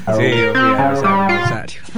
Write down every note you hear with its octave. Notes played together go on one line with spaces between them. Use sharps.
A2
A#4
C4
C#3
G3
F4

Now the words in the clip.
Sí, yo fui a rezar un rosario.